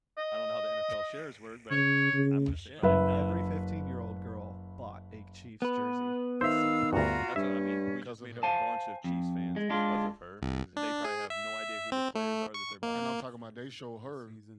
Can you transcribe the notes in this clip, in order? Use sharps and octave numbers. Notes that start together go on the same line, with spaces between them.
D#5
C#3 C#5
C#3
F#1 B4 E5
B3 B4
D#3 C5 E5 F5 E6
D2 G2 F4 F#4 A#5
G2 C#4 E5
C5 F5 G#5 A5
F2
G#3
G#3 D4 F4
C2
D4
G#4
E5
C4
A3
C#6
A#3